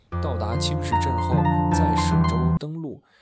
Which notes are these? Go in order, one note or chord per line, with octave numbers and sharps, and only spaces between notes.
F2 D6
D3 F3 C6
F2 A#5
C6
D3 F3
A5
A#5
E2 A5
C6
E3 G3
C6